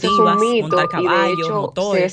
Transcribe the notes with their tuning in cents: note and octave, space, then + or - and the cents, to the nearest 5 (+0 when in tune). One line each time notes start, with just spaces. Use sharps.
D6 -15
D6 +45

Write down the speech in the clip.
deportivas, un mito montar y de caballos, hecho se motores.